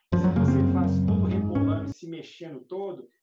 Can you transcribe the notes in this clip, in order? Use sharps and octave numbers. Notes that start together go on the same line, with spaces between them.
F#2 F3
F#3
C#3 A#3
C4
F#2
F#2
G#2
G#2
G#2 C#4